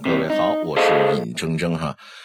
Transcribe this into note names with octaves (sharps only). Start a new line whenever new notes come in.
C3 G3
D#4
G#4 A4 C5 D#5 F5 A5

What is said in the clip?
各位好，我是尹铮铮哈。